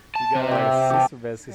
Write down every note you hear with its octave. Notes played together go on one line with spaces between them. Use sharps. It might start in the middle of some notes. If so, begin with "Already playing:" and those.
A5
C3
G4 E5
G4 G5 A5